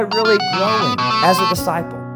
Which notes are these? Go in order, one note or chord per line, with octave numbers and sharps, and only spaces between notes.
A#5
F4
F#5
F#3
A2
B3
B2
A3
C5
A3